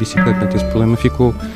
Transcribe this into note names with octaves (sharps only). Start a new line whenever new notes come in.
F#3